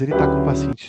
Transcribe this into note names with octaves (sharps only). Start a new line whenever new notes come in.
D2 C#3 F#3 C#4 E4 G4 B4